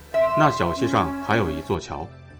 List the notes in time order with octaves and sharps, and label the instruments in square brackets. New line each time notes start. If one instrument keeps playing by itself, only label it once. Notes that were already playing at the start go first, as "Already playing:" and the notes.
[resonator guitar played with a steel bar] E5 [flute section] C6
[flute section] C#4